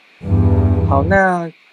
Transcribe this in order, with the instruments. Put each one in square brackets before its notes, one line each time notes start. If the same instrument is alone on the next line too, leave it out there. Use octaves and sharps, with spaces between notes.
[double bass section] E2 G2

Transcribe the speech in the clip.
好，那